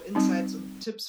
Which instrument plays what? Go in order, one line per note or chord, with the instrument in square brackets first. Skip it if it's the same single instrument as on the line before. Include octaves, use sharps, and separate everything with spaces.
[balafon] G3 C4 D#4